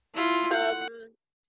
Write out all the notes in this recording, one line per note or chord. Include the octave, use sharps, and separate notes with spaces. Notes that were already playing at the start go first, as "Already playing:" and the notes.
E4 F4
F#5